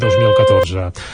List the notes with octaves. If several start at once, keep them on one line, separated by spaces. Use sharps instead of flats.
C5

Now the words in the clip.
2014.